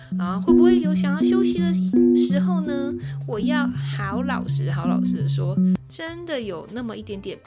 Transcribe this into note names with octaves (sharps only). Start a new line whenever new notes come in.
F#3
B3 F4
F#3
B3 F4
F#3
B3 F4
F#3
B3 F4
C#3
F#3 B3
C#3
F#3 B3
C#3
F#3 B3
C#3
F#3